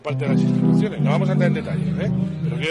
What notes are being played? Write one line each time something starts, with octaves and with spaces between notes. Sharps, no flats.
C3
E3 G3 B3
C3
E3 G3 B3
D2
D3 G3 A#3
D2
D3 G3 A#3
E2
C3 D#3 F#3
E2
C3 D#3 F#3
F#2
C#3 E3